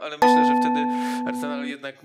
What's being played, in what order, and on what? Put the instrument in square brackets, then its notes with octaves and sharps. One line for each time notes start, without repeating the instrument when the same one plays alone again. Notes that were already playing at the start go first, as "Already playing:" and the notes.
[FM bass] B3 [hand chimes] A5